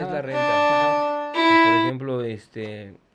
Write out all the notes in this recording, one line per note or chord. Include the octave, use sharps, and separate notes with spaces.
D4
E4